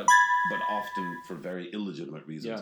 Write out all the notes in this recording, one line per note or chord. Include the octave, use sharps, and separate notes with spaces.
B5 G#6 A6